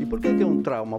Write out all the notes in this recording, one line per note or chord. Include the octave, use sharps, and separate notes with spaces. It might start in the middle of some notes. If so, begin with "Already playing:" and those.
Already playing: A#3
G#3 C#4 F4 G#4